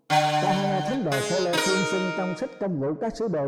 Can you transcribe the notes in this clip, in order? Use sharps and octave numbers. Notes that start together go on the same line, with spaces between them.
D3
G#3
D#4 A#4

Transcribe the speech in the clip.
ta hai nghe thánh đồ Phaolô tuyên xưng trong sách công vụ các sứ đồ